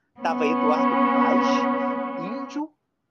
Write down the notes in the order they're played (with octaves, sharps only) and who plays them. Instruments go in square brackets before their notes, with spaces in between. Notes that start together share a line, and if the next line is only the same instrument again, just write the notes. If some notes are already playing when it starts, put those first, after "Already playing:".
[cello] B3 C#4